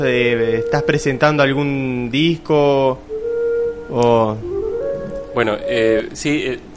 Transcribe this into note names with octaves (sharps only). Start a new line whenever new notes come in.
A#4
A4
A#4
A4
A#4
F4
G4
A4
A#4
C#5
C#5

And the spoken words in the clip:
Eh, ¿Estás presentando algún disco o...? Bueno, sí,